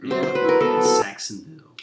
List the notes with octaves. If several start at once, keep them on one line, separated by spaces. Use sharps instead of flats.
F#3 C5
F#3 C5
B4
E4 A#4
B3 A4
F#3
A4